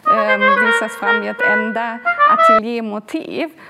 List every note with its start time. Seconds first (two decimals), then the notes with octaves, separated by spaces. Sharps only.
0.06 D#5
0.17 C#5
0.28 C5
0.40 C5
0.48 C#5
0.56 B4
0.65 A#4
1.06 A#4
1.40 B4
2.06 F5
2.19 D5
2.28 D#5
2.38 E5